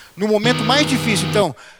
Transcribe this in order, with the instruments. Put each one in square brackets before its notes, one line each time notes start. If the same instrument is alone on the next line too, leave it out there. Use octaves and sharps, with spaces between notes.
[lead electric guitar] D#3 B3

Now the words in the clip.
no momento mais difícil. Então,